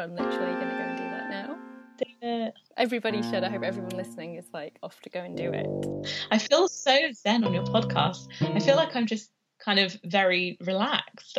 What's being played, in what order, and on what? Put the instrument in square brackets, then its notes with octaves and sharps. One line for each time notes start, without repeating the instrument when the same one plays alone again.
[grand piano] A#3 C4 [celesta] F#4 G#4 D6 [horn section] G5 A5
[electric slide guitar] A#2
[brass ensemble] G1
[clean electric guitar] C2 B4
D#3 F3 D#4 E4 A#4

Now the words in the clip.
I'm literally going to go and do that now. It. Everybody should. I hope everyone listening is like off to go and do it. I feel so zen on your podcast. I feel like I'm just kind of very relaxed.